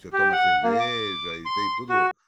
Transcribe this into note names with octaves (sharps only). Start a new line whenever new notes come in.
G4
F#5
A#3
D6
C6
F#4